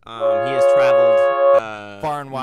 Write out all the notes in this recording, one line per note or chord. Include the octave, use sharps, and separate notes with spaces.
F4 G#4 C#5